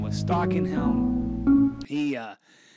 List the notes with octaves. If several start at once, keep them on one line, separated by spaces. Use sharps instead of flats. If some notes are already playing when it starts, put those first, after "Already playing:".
Already playing: G#1 G#2
F#3
A#1 A2 B3
C#4